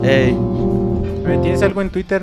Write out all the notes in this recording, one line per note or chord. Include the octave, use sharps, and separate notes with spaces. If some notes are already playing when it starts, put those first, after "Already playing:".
Already playing: B1 A#2 G3
B1
A#2 G3
F1
F2 C3 F3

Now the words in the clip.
Ey, A ver, ¿Tienes algo en Twitter?